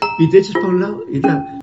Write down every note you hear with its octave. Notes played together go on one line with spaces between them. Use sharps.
A#5
F4
C#4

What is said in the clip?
Y te echas para un lado y tal.